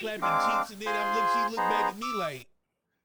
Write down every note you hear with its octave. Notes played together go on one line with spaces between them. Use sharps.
G#3 C4 D4 F5 D6
F4 G#4 C5 G#5 C6
B3 D#4 G#4 C5 A#5
D6 E6